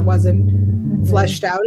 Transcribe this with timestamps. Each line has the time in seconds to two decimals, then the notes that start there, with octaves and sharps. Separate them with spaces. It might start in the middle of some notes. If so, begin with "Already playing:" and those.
Already playing: G2 G3
0.08 A2
0.23 A2
0.39 A2
0.53 A2
0.69 A2
0.84 D3
0.99 G2
1.13 D3